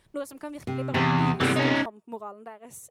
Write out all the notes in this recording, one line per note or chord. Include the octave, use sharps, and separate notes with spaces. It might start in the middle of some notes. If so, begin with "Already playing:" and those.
C3
E2 C3
C3 E3 G3 B3 A4
C#4 D#4